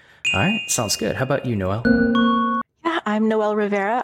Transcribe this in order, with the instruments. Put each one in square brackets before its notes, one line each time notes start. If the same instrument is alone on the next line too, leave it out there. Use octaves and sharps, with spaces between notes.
[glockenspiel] D#7 F7
[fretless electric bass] A#3 C4 [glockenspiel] F#6
[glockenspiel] C#6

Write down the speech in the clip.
All right. Sounds good. How about you, Noel? Yeah, I'm Noel Rivera.